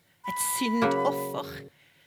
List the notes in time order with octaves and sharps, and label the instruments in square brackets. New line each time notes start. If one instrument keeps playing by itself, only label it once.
[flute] B5
[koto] C#3 F#3 A#3